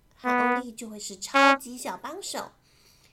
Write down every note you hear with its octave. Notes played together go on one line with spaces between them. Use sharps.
B3
C#4